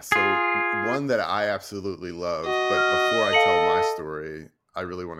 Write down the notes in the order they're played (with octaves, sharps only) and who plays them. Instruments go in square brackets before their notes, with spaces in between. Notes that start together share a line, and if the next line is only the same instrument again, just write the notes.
[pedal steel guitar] F4 G#4
[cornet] F#4 [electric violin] D#5
[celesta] F6
[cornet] A4 [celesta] F5 C#7 F#7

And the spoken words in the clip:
So one that I absolutely love, but before I tell my story, I really want